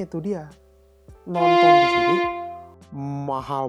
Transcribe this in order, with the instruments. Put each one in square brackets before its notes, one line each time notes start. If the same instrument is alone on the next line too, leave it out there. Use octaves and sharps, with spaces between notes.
[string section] F4